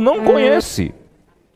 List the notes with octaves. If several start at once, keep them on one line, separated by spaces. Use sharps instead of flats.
A3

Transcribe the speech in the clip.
não conhece.